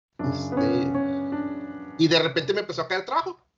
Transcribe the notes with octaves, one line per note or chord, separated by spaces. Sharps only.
F#2 C#3 D4
B3
C#4
C#4
D4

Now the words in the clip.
Este, y de repente me empezó a caer trabajo.